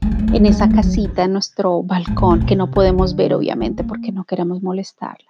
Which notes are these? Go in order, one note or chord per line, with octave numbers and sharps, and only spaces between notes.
G#3
A#3
A3
A#3
A3
G#3
A3
G#3
F#3
E3
D#3
G#2
A2
B2
C3
C#3
D3
D3
G#3
A#3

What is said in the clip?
en esa casita, en nuestro balcón, que no podemos ver obviamente porque no queremos molestarla.